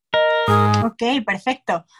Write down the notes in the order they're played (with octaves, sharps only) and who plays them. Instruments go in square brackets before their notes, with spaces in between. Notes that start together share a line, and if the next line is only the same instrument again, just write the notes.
[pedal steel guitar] A#4 [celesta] D#5
[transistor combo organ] G#2 [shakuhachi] G#4 [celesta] D#6